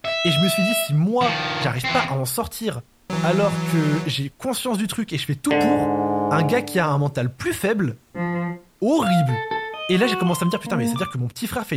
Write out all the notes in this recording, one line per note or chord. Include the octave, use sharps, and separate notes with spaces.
E5
D#3 F3
E3 C4
E3 F#3
G#2 D3
F3
F5
A4
A4
D#5
F#4
C6
A#3
D6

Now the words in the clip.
Et je me suis dit, si moi, j'arrive pas à en sortir alors que j'ai conscience du truc et je fais tout pour, un gars qui a un mental plus faible, horrible. Et là, j'ai commencé à me dire, putain, mais c'est-à-dire que mon petit frère fait